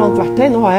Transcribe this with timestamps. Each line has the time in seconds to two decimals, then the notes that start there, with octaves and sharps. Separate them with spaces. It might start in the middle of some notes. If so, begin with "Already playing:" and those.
Already playing: A#2 A#4
0.13 A#2
0.37 A#2